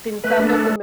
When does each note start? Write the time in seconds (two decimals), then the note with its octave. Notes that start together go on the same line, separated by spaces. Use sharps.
0.24 A3 B4
0.40 D4
0.47 A4
0.55 A3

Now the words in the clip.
pensando con,